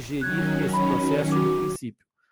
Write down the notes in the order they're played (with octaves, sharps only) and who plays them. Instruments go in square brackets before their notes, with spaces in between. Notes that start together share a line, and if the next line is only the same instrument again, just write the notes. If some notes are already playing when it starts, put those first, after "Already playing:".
[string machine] D#3 F#3 C#4 [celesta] F#6 G#6
[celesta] B5
F#4 D6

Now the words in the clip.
gerir esse processo no princípio.